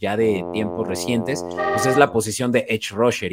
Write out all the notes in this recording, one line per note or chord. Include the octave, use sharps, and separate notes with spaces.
F2
G4 D#5